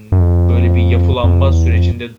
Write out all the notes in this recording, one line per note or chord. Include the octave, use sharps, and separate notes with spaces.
F#2
F2
F2
E2
F2